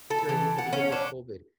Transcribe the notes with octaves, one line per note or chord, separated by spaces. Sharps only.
A4
E3
F#5
C#4
D4